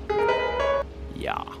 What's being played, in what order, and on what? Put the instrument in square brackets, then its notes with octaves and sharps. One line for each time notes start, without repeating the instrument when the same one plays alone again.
[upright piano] G#4
A#4
B4
C#5